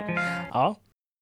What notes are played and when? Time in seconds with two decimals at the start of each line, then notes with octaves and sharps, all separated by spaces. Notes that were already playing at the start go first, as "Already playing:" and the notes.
Already playing: G#3
0.09 F3
0.17 F5
0.27 C#4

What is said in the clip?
ja.